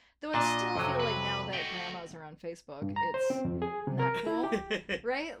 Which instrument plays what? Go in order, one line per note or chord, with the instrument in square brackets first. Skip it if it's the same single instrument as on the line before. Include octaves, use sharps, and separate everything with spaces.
[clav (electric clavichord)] A#2 D4 A5 [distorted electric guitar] D#5
[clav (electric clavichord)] F2 C3 F#3
[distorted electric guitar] B4
[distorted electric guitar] A3 F#4 [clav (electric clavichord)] D#5 E5 G5
[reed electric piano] G2
A#5
C5
C4
F2
G#4
C3
A#4
E4
G4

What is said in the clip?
Though I still feel like now that grandmas are on Facebook, it's not cool. Right?